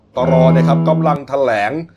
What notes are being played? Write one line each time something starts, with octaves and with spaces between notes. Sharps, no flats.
E2 E3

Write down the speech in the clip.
ตรนะครับกำลังแถลง